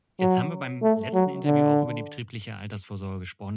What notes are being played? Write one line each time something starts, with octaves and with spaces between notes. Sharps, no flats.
F#3
A3
F#3
D3